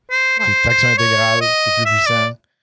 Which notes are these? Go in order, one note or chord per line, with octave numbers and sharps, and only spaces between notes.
C5
C5
C5
C#5
D#5
E5
D5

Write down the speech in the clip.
C'est traction intégrale, c'est plus puissant,